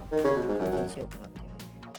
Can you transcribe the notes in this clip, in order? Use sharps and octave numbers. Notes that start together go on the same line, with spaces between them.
D#3
C#3
B2
G#2
F#2
F#2